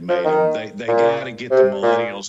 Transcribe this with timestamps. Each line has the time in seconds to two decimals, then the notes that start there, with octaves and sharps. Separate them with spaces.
0.09 F3
0.25 D#3
0.88 A#2
1.51 C3
1.82 A#2